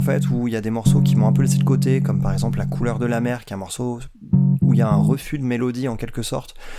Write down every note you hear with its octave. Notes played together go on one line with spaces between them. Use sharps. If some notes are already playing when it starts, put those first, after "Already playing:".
Already playing: C#3 F#3
C#3 F#3
C#3 F#3
C#3 F#3
D#3 G#3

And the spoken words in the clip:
fait où il y a des morceaux qui m'ont un peu laissé de côté comme par exemple La couleur de la mer qui est un morceau où il y a un refus de mélodie en quelque sorte